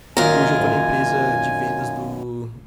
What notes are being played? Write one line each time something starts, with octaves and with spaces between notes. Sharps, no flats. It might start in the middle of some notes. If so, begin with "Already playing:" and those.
F#2 A#2 D#3 F4 A#4 G#5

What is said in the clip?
Hoje eu tô Bom. na empresa de vendas do.